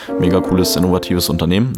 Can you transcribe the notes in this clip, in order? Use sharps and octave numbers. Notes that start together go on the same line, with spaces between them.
A#3 C#4
D4
A#3
C4
A3
F3